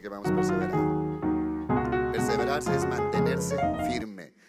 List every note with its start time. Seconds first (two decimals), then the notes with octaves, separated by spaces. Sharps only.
0.24 F#1 F#2 D#3 F#3 F#4
0.37 F#4
0.49 F4
0.61 F#4
0.73 D#2 D#3 F#3 G#4
1.22 D#2 D#3 F#3
1.69 C#2 B2 G#3 G#4
1.76 F#4
1.84 F4
1.92 F#4
2.18 C#2 B2 G#3 F#4
2.28 G#4
2.39 F#4
2.66 F2 C#3 F3 G#3 F4
2.82 F#4
2.98 G#4
3.14 F2 C#3 F3 G#3 G#4
3.26 A#4
3.38 B4
3.51 C#5
3.58 F5
3.62 F1 D#2 D#3 D#5
3.74 D#5
3.79 F5